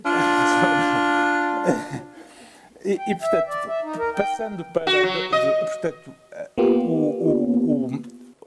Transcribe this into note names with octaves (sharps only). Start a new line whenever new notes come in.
D4 F4
G5
E5
D5
E5
D#4
A#4
G5
F#4
F#3
D#5
A#3 B3 F4 G4